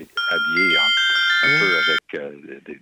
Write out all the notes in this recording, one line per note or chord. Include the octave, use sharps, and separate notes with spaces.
F6
F6
C7
G7
G7
G6
F6
A6
C#7
G6
F6
G7